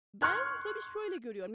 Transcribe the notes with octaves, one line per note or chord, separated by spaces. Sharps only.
C6 C#6 F6 F#6 G#6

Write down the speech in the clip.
Ben tabii şöyle görüyorum.